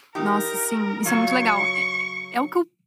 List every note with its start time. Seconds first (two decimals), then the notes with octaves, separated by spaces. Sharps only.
0.15 E3 D#4 G4 A#4
1.05 C#3 F#3 F4 C#6